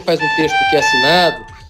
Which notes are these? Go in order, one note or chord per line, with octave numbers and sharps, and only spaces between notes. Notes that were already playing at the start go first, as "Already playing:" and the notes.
A5
G5
A5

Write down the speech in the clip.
faz um texto que é assinado,